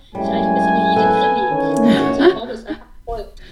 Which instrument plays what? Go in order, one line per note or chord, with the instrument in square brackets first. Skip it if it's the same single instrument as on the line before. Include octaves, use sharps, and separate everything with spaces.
[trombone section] F#2 A2 G#3 [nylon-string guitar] G3 [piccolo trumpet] G#5
[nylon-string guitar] B3 A4
[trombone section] D#3 E3 C#4
[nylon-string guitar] F#4 C#5